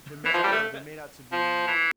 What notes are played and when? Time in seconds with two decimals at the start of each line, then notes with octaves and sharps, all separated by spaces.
0.25 E3
0.34 F3
0.44 G3
0.52 A3
1.32 F3
1.68 E3